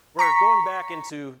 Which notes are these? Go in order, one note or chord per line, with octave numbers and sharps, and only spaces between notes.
A#5 C#6 B6